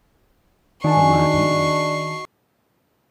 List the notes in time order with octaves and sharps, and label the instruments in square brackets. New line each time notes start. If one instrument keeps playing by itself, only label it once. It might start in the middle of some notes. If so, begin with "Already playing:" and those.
[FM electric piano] D#3 A5 [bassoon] D4 [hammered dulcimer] D#4 F#4 G#4 [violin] C#6 C7